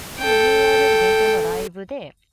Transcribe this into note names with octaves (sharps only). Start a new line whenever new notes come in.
A4 G5